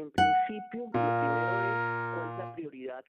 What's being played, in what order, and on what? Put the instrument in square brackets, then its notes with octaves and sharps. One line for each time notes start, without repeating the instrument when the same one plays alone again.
[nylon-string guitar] F#5
[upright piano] A#2 [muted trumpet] A#4